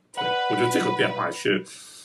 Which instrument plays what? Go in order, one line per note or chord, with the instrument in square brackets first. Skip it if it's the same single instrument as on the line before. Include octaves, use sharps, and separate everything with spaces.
[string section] B4 [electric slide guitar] D5 F#5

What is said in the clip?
对我觉得这个变化是